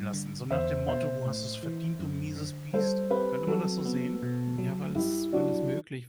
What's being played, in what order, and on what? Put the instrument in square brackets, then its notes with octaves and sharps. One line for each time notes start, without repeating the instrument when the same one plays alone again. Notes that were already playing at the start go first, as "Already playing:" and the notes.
Already playing: [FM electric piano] G2
D3
[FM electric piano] E2 [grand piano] C5 E5
[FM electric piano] B2 [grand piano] C5 E5
[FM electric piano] A2
E3
F#2
D3
[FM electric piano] G3 [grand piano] A4 C5
[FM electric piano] C4 [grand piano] G4 B4
[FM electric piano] F#3 [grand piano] F#4 A4
[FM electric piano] B3
B2
F#3
[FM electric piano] G2 [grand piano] E4 G4
[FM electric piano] F#3 [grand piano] D4 F#4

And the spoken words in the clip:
lassen? So nach dem Motto, du hast es verdient, du mieses Biest? Könnte man das so sehen? Ja, weil es, weil es möglich